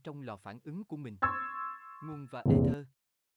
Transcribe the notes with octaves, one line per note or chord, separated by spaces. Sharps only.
C6 C#6 E6 G#6 A6
F1 A#1 E2